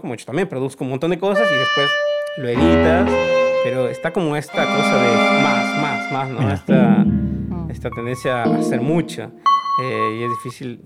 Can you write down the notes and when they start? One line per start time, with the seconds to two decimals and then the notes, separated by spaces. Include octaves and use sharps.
1.35 D5
2.54 E2
3.09 C5
4.54 G3 G#3 C4 F5 D6
6.68 D#3 E3 G3 G#3 A#3
7.07 D2 A2 C3
7.92 C#6
8.45 E3 A3 A#3 D#4 F4
9.46 C#6